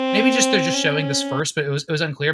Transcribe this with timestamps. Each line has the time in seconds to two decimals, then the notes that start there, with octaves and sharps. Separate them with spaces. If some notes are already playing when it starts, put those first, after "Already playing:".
Already playing: C4
0.74 C#4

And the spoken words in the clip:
Maybe just they're just showing this first, but it was it was unclear.